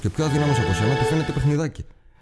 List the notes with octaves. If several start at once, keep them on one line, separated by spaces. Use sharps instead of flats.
E2 A4 F#5 A5 G#6